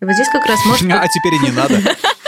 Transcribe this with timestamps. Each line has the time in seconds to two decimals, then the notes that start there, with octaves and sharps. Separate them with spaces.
0.08 G#5
0.25 A5
0.50 B5
0.91 G#5
1.00 A5
1.24 B5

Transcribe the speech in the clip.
И вот здесь как раз может... А теперь и не надо.